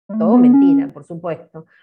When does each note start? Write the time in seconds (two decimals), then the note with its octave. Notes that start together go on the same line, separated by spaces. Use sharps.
0.09 G3
0.13 A3
0.33 B3
0.53 C#4